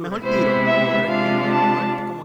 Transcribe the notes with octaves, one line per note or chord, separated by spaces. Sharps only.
C3 G#3 B3 E4 C5
E5
C3 G#3 D4 F4 F5
A5